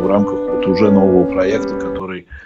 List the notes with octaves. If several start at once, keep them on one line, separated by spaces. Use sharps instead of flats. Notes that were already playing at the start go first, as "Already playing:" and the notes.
Already playing: B3 D4
B3 D4
A#3 C#4
G3 B3